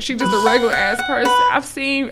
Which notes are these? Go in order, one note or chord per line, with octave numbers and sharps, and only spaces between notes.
B4
F#5
F#5
F#5
B4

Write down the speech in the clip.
She's just a regular ass person. I've seen.